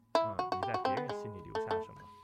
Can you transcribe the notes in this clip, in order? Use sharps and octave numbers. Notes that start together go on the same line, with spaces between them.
E4
F#4
F#4
G4
F#4
C4
B3
G#3
A3
A3